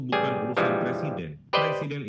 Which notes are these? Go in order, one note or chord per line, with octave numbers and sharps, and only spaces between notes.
A1 G3 G#4 G#5
G2 E3 F3 G3 G#3
G4 B4 C5 D5 D#5 G5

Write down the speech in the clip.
bukan urusan presiden. Presiden